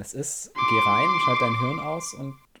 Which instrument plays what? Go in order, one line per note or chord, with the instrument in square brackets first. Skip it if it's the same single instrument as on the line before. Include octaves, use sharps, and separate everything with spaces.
[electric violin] C6 D6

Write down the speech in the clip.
Es ist, geh rein, schalt dein Hirn aus und